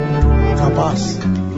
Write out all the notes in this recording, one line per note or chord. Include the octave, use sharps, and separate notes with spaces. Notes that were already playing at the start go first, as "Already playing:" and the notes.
Already playing: D3
D3